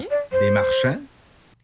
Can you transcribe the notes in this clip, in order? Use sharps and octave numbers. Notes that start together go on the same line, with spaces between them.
D5
C5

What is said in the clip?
des, marchands,